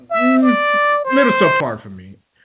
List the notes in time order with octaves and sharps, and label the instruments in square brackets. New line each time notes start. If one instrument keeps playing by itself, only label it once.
[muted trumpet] E5
D5
C5